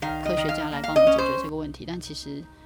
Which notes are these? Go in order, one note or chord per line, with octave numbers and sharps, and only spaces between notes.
D#3 F5
D#5
D#3
F5
A#3
F5
D#5
C#4
C5